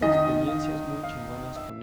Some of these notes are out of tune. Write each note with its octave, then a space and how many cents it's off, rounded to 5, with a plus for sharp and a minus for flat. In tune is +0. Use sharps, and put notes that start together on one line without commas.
D#3 -25 D#5 +5